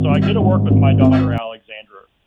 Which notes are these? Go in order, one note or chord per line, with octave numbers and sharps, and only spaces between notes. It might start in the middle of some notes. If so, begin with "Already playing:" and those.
Already playing: G#1
G3
G#2
G#1
C4